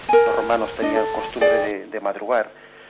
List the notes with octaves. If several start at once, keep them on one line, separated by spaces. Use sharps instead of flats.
A#4 G#5
D4 D#5
A4
G#4 D5 G5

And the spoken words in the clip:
los romanos tenían costumbre de, de madrugar